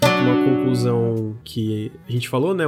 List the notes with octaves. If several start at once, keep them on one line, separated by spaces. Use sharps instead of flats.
F#3 D4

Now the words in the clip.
uma conclusão que a gente falou, né?